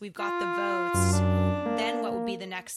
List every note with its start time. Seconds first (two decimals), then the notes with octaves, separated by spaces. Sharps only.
0.19 F4
0.94 F#2
1.12 D4
1.66 A#3